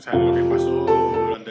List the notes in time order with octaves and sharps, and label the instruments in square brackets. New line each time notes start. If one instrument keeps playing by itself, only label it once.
[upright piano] F2 C3 F3 F4
G4
A4
A4